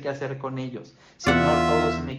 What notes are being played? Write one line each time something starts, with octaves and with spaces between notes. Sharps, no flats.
E2 F4 D5 E5 F#5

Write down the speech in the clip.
qué hacer con ellos. Señor, todos me